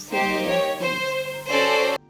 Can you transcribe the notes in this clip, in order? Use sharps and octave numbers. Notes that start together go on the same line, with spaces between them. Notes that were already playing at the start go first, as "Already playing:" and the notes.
A#3 D#4 G4 C5
C#5
C5
C#4 F#4 A4 C5 D5